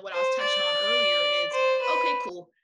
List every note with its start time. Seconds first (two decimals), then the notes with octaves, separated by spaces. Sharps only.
0.13 C5
0.40 D5
1.53 C5
1.82 B4